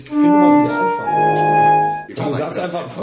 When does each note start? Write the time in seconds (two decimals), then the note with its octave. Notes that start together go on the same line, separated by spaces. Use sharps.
0.10 D4
0.66 A#4
1.05 G#1 A#2 G#5